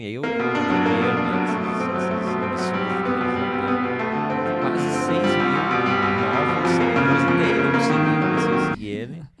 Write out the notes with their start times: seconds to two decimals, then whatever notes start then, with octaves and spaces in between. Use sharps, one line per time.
0.23 A#3
0.39 B2
0.55 D4
0.70 F#3
0.86 A#3
1.01 B2
1.17 D4
1.33 F#3
1.49 A3
1.64 B2
1.80 C4
1.96 F#3
2.11 A3
2.27 B2
2.42 C4
2.59 F#3
2.74 G3
2.90 C2
3.05 B3
3.21 B2
3.36 G3
3.52 C2
3.68 B3
3.84 B2
3.99 A3
4.14 D3
4.30 C4
4.46 F3
4.61 A3
4.77 D3
4.93 C4
5.09 F3
5.24 G3
5.40 C2
5.55 C2
5.71 B2
5.86 G3
6.02 C2
6.18 C2
6.33 B2
6.49 F3
6.65 F2
6.80 A#3
6.96 C#3
7.11 F3
7.28 F2
7.43 A#3
7.59 C#3
7.74 A#3
7.90 D#3
8.06 D#3
8.22 F#3
8.37 A#3
8.53 D#3